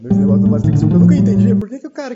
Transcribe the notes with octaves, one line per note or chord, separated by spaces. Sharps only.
A2 G3
A2
A2
A2 D#3
D3
A2 D#3
F3
A2
A2 G3
A2